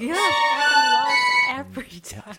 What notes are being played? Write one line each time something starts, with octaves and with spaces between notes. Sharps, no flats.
D5 A#5 C#6
A5 F#6
B5 B6 C#7